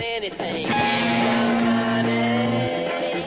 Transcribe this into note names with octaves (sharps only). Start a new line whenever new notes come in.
A#2 G#5